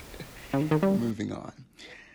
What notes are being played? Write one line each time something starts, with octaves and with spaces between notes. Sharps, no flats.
C#3
D#3
D#3
G3